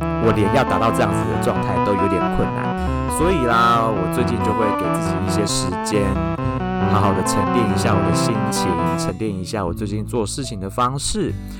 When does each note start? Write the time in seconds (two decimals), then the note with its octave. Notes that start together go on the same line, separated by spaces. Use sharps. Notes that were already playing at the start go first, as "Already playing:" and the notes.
0.01 E3
0.24 A2
0.45 A3
0.67 C4
0.89 E3
1.11 A2
1.33 F#3
1.56 B2
1.76 B3
1.99 E4
2.21 F#3
2.43 B2
2.65 F#3
2.87 C3
3.08 B3
3.31 E4
3.52 F#3
3.75 C3
3.96 E3
4.18 F#2
4.40 B3
4.62 D4
4.84 E3
5.05 F#2
5.28 E3
5.49 C3
5.72 A3
5.94 C3
6.15 E3
6.38 C3
6.60 F#3
6.81 G2
7.03 A3
7.25 C4
7.47 F#3
7.69 G2
7.91 E3
8.12 C3
8.35 G3
8.56 B3
8.79 E3